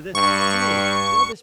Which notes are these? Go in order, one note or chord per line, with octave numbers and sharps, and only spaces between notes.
G2 C#6